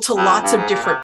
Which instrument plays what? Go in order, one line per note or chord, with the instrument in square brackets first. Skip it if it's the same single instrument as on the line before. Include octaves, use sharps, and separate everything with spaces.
[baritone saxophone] F2
G2
G#2
A#2
C3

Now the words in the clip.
to lots of different